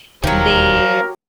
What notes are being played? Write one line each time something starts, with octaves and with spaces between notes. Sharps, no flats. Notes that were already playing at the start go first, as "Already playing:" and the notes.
E1 D#2 D#3 F#3 G4 A#4 C5 F5